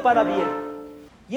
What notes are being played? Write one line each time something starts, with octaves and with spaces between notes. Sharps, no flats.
D4
C5
F4
D#4
A4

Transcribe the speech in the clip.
para bien. Y